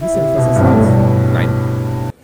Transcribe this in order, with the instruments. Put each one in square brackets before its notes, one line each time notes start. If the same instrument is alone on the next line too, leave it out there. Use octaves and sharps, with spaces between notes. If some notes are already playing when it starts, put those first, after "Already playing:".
Already playing: [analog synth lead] E4
[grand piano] C3
B2
G2
[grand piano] A2 [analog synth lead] C4
[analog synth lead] A3
[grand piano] B2 [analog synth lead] G3
[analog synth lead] G3